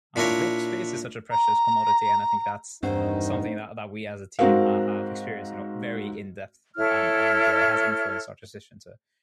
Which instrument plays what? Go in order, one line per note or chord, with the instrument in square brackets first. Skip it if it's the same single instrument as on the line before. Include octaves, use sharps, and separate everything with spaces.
[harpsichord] A#2 D4 E4 A#4 C#5
[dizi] A#5
[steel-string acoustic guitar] E2 G2 [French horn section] D#3 D#4 [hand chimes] C4 D4 F#5 [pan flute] C5
[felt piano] G#2 C4 F#4 A#4 F5
[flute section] E4 A4 C#5 F6